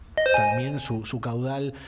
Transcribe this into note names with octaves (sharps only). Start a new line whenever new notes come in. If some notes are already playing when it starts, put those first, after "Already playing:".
D#5
C5
G#5